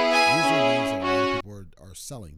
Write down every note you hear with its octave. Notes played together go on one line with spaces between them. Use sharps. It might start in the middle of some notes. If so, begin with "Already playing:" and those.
Already playing: B3 E4 G#4
E5 G#5
C#4 E4 G#4
C#4 F#4